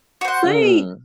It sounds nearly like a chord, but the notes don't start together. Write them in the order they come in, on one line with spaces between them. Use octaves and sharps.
F#4 C5 F#5